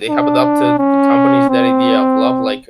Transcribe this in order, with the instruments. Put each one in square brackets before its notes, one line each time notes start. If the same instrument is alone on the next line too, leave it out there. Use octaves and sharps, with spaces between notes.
[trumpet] D4
C#4
C4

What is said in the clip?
they have adopted the companies that idea of love like